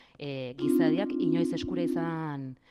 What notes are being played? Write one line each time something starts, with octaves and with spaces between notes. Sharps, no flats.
C4 D4 D#4 F4